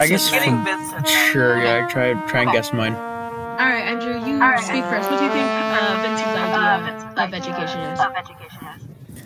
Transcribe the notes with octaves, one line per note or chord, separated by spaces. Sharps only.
D#4
D#4
F4
D#4
D4
A#3
A#3
A#3
A3
F3
G3
A3
C4